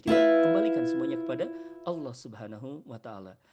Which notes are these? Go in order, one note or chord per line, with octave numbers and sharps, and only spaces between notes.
E4 F4 B4 E5